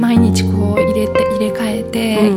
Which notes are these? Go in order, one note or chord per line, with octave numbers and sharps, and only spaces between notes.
F#2
C5
C5